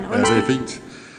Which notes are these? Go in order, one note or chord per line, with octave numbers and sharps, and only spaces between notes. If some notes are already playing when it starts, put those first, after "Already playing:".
A4 G5 B5 C6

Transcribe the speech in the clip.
Ja, Undskyld. det er fint.